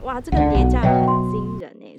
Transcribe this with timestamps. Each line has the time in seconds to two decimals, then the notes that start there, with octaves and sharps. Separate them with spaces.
0.32 C#2 D3 F#5
0.55 B1
0.83 B2 F#3 E5 G5
1.08 C6